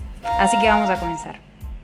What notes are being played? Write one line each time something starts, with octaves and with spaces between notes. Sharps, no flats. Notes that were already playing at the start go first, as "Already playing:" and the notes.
F5 A#5